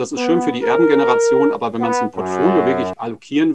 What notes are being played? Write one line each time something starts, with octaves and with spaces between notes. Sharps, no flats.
B3
A#4
B3
F#2